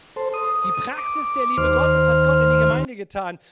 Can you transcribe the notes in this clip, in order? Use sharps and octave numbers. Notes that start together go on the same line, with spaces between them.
A4 C5
D#6
D6
D#2 C5 F6